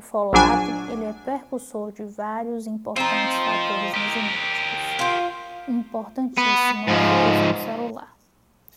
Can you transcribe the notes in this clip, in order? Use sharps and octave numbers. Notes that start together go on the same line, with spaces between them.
A#1 F#3 D4 G#5
C4 D#4 F4 C5
G4 A#4
F4 C5
B3
G#2 F3